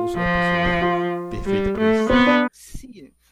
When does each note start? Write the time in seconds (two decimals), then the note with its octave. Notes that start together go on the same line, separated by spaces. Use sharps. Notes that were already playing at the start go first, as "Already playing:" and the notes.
Already playing: F4
0.17 F3
0.81 F4
1.46 G3
1.78 A3
2.10 B3 C4
2.26 D4